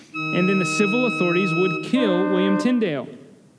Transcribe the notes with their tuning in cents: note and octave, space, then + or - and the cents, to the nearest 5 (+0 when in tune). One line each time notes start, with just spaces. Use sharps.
D#3 +0 E6 -45
D4 +35 C5 -10